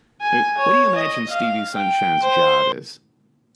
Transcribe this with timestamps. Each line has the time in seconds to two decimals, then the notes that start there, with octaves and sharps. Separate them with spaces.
0.21 G#5
0.57 C#5
0.95 D#5
1.29 F5
1.74 G5
2.22 C5